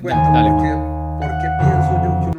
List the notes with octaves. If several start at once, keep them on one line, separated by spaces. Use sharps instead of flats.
D#2 D#3 G#5
F#5
F#1 F2 D3